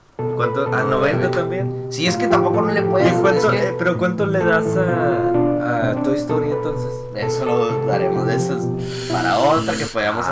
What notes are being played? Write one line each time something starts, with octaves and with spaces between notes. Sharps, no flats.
B2 A4
B4
B2 A4
B2 G4
B2
A2 F4
F3 G4
A2 A4
F3 G4
B2 F4
A4
A4
B4
B2
A2
E3
A2 A4
E3
B2 F4
F4
B2 D4
B2 C4
D4
B2 A4
B4
B2
B2 A4
A4
C3 A4
F3 G4
C3 G4
F3
B2
B2 E4
A2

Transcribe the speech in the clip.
¿Cuánto? ¿A Nueve. 90 también? Sí, es que tampoco no le ¿Y puedes... cuánto, es que- eh, pero cuánto le das a, a Toy Story entonces. Eso lo daremos, de eso es para otra que podamos Ah.